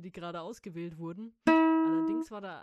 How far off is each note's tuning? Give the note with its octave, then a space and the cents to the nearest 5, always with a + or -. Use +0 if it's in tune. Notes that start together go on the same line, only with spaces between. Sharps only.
E4 -40